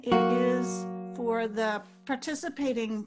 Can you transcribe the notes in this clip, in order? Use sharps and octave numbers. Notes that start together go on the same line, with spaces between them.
F#3 A#3 F#4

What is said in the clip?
It is for the participating